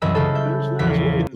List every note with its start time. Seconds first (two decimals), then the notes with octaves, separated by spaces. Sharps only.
0.02 C2 F#2 E3 D#5 B5 E6
0.15 C#3 F4 A4
0.35 E5 G6
0.79 A#1 E2 E3 F3 B6